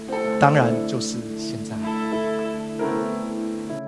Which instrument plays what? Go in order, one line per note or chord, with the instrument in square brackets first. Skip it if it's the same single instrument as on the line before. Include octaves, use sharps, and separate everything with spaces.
[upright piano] C4 A4
[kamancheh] E4 A4
[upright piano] A3 B3 C4 E4 A4 A#4